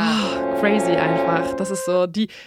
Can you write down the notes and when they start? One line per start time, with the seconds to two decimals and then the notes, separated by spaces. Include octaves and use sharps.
0.20 A#2 F#3 A3 C#4 C5
0.67 C5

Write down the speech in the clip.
Ah, crazy einfach. Das ist so die,